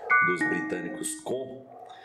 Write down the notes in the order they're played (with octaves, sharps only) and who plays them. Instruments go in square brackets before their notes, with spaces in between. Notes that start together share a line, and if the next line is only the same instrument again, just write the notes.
[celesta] D6 F#6 C7 C#7
D#4 A#6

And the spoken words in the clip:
dos britânicos com